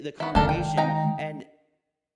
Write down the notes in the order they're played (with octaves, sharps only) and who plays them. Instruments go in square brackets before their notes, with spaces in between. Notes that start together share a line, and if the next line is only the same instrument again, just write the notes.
[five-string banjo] B3 E4
[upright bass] D#3 G#3 [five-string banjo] D4 A4 A#4
[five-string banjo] G5
D#4 G5 A#5